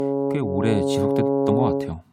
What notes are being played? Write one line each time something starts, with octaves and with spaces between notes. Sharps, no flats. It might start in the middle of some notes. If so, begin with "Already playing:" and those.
Already playing: C#3
C#3